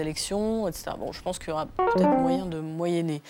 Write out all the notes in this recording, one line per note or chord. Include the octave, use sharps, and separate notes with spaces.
F#4
A#4
F#3
D4
C4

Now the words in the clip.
élections, etc. Bon, je pense qu'il y aura peut-être moyen de moyenner.